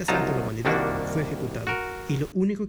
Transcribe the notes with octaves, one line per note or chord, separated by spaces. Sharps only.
C2 F#3 D#4 F4 A5 A#5
C2 D#3 G3 A#3 D4 F#4
F#4 A#4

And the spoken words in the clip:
asalto a la humanidad fue ejecutado, y lo único